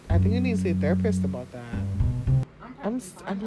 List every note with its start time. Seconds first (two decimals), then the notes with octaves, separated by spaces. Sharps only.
0.10 F#2
1.73 G2
2.00 B2
2.27 C3